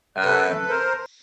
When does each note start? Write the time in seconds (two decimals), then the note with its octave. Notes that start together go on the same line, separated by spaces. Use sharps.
0.23 C3 A4 B4
0.46 E3 A3 C4
0.69 C3 A#4 C5